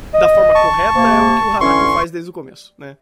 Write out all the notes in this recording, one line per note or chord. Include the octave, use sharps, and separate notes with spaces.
D#5
A5 C#6
C3 A#3
D3 E3 C#4 C6 C#6